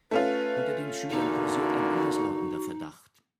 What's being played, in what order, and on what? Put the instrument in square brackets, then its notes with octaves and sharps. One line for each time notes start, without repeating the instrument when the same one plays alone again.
[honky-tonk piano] A3 C#4 F4 [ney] B4
[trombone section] E2 D3 A#3 [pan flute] D#4 [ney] F#4